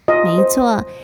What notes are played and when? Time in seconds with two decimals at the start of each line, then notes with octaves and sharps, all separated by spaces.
0.08 F4 D#5
0.38 C5